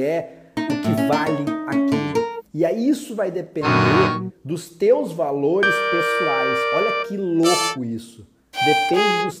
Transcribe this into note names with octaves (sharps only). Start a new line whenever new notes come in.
D#4
D4
A2
C#4
D4
C#5
D#4
C#4
D3
A#4
F#2 A#2 D3 D#3 F#3 C#6 D#6
A#4 D5 G6
A4 D5
G5
G#4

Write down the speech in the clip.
é o que vale aquilo. E aí isso vai depender dos teus valores pessoais. Olha que louco isso. Depende dos